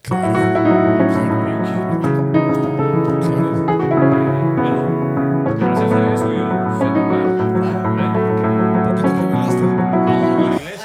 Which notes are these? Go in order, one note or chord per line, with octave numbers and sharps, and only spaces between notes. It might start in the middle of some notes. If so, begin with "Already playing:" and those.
F#3 F#4
A2 E4
F#4
A2
A2 E4
D#4
F#3
E4
A2
F#3 C#4
A2
A2
A2
F#3
F#3
E3
C#3
C#3
E3 D#4
C#3
C#3
C#3 A4
E3
C#3
E3
E3
E3
E3 G#4
F#4
C#3
E4
C#3 C#4
C#3
C#3
E3
C#3 B3
C#3
E3
C#3
C#3
E3
A2 C#4
F#3 B3
A2 A3
A2 B3
A2
A2
F#3
F#3
A2
A2 C#4
F#3 D#4
F#3 F#4
F#3 F#4
A2
F#3
F#3
A2
F#3
F#3 A3
A2
A2
F#3
F#3
F#3
F#3 C#4
F#3
B2
F#3 F#4
F#3
F#3
F#3 E4
B2 F#4
F#3 E4
F#3 D#4